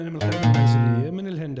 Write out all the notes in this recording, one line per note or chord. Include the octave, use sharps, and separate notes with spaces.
G#2
F3
A#2
A#2